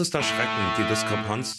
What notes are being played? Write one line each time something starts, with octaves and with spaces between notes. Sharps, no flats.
A2 A3